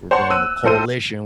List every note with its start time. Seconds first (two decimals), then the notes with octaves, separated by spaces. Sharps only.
0.11 C5 C#5 F#5 A5 C6
0.30 E6 F#6 D#7
0.64 A#1 A4 C5 D#7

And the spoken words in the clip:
We're building the coalition.